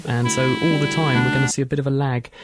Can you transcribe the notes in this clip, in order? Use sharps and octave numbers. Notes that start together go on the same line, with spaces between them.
D2 E4
D3 G3 D4 F#4
D2 D4